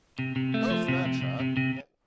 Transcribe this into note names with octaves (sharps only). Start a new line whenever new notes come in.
C3
C3
A3
F3
C3
C3
C3
C3
C3